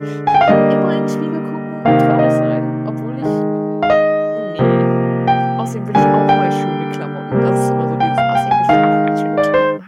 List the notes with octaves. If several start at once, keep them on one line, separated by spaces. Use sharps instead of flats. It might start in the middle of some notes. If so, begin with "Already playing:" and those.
Already playing: D3 G#3
G#5
G5
F5
D3 G3 A#3 D#5
C3 D#3 A#3 F5
D#5
D#3 G#3
F5
D#5
C3 F3 A#3
G5
D3 G3 A#3 G#5
G5
C3 G3 A#3
G5
F5
G5
G#5
D#3 G#3 F5
D5
C5